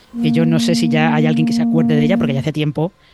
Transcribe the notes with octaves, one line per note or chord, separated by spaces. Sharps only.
A#3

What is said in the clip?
que yo no sé si ya hay alguien que se acuerde de ella, porque ya hace tiempo,